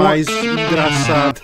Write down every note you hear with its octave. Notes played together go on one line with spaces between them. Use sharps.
A3
A#3
A3
F3
E3
D3
C#3
A#2
C#3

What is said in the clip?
uma- mais engraçada,